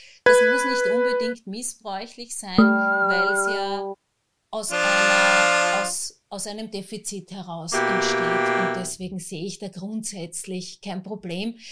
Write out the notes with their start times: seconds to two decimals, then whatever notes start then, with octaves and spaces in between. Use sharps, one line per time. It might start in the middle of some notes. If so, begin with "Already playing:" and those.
0.26 B4 G#6
2.58 G3 A3 F6
4.72 F3 D4 F4
7.73 B2 A#3 E4 G4